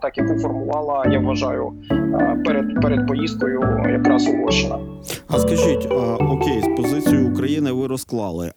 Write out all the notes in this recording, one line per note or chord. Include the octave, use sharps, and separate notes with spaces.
A1 A2 G3 C#4 E4
A1 G2 D3 A3 D4 F#4
D2 D3 F#3 A3 C#4 E4
B3 D4
A3 C#4
B1 A2 E3 G3 B3
B3
A3
B3
B1 A2 G3 A3 C#4
B3 D4
D4 F#4
E4 G4
C#2 C#3 F#3 A4 C#5
E2 B2 F#3 A3 B4 D5
B4
A4 C#5
G4 B4
E2 D3 G3 F#4 A4
F#4 A4
E4 G4
D4 F#4
G2 D3 F#3 B3 D4